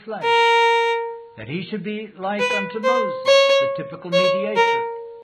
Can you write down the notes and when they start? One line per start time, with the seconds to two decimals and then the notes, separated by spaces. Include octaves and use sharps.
0.23 A#4
2.39 B4
2.83 C5
3.26 C#5
4.13 C#5
4.56 A#4